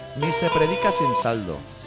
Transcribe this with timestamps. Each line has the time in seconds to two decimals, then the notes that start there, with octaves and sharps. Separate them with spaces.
0.23 A#4
0.48 A#4
0.52 B4